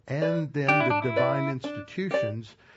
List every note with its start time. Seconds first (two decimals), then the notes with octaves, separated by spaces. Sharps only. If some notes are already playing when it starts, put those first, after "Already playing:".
0.22 B4 D5
0.68 D4 G4
0.80 E4
0.90 D4
1.02 E4
1.16 B4 D5
1.64 D4
2.11 G4 D5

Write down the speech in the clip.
and then the divine institutions